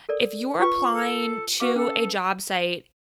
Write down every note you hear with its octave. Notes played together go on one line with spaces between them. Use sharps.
A4 A#4 D5
F4 B4 C#6
A4
F#4 B4 F5 D6
C#4 A4